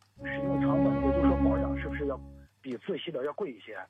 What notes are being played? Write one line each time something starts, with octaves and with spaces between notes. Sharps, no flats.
C#2 C#4